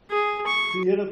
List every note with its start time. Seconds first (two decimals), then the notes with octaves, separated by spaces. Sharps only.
0.10 G#4
0.46 C#6